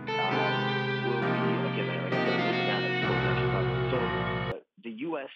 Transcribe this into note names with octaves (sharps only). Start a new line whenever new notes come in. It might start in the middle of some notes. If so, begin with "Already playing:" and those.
Already playing: C3 D#3 G#3 B3
A4
C3 D#3 G#3 B3 G4
C3 F3 A#3 D#4
C3 F3 A#3 D#4 G4
F#4
F4
F#4
C2 A#2 F3
C2 A#2 F3